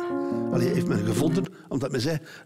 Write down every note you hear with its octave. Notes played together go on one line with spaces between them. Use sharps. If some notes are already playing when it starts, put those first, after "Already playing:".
Already playing: F4
C#4
A#2
F3
F3
F3
C3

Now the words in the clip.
Allee, heeft men gevonden, omdat men zei,